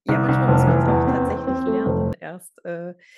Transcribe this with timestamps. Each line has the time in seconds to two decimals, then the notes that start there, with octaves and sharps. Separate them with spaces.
0.09 C2
0.29 C2
0.48 F1
0.67 E3
0.87 E2
1.07 C4
1.27 C4
1.47 C4
1.67 A3
1.86 F1